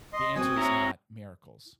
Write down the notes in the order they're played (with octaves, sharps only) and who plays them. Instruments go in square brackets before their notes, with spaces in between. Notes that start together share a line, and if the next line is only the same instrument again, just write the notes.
[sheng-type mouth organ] D#5 C6
[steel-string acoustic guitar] C4 F#4 [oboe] G#5 [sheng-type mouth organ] D#6
[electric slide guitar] E4 C#5 [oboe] A#5